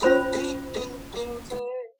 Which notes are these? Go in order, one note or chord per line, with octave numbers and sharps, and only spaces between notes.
C#4 F4 C5 B5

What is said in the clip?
the weekend, Jose.